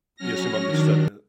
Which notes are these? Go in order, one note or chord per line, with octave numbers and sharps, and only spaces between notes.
F#3 C#4 F6 A#6
D#3 F#3 D4